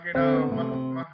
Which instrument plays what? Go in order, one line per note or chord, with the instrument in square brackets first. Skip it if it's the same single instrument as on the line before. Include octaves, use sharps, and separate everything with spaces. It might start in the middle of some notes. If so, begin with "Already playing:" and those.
[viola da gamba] D3 [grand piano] C4
[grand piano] B3
[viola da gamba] C3 [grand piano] A3
[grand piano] C4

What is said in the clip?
que era más, más